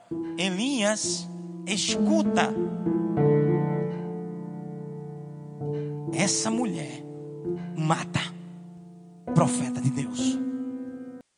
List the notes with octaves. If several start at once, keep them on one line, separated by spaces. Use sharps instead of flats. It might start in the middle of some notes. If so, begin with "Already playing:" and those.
E3
F3
A3
G#3
A3
F3
E3
D3
F3
D3
E3
E3
F3
B3
C4